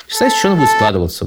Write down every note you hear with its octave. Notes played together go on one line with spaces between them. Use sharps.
A4
A4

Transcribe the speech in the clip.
Представь, что она будет складываться.